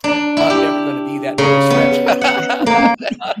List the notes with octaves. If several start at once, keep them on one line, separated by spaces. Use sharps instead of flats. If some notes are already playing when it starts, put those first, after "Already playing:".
D4
E4
G4
C#3
B3
F#5
A#3